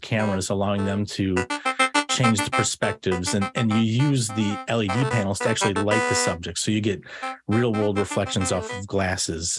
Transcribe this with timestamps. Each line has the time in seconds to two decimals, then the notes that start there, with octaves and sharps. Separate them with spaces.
0.18 G3
0.77 A3
1.36 B3
1.50 D4
1.65 C4
1.79 C4
1.94 D4
2.09 C4
2.23 C4
2.38 D4
2.52 C4
2.82 A3
3.11 B3
3.26 D4
3.41 C4
3.56 C4
3.70 C4
3.99 D4
4.29 C4
4.40 D4
4.50 C4
4.88 C4
4.95 B3
5.02 A3
5.10 B3
5.40 B3
5.47 A3
5.61 G3
5.75 A3
5.91 B3
7.22 C4
7.52 C4
7.73 C4
7.81 D4
7.96 C4
8.11 D4
8.26 C4
8.40 C4
8.50 B3
8.59 A3
8.69 B3